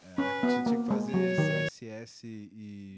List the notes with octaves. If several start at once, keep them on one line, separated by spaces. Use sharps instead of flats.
C#4 B4
B3
A#3
G#3
F#3 C#5
D#3